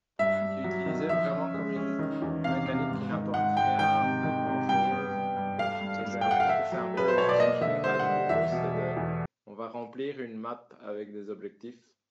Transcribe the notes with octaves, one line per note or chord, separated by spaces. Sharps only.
G2 E5
G2
F#3
D#3
F3 E5
C#4
G#3
C#4
D#3
E2
C3 F5
C3
G#2
D#3
G#2 F#5
G#2 G5
D#3 G5
C3
D#3
C3
G2 G5
B3
G2
G2
A3 F5
G2
G2
G5
A3 F#5
F5
A3 E5
F#3
A3 B4
C5
B2 C#5
D5
A#3 D#5
D3 E5
G3 C5
F#5
G3
E2 E5
B2
A3
E2